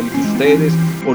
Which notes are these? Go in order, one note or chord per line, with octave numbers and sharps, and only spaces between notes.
C#4
G#3
B3
C#4
E3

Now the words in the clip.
el de ustedes o